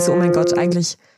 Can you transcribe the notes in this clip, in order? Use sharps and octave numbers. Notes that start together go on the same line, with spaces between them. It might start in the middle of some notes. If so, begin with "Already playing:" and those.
Already playing: F3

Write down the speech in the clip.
zu, oh mein Gott, eigentlich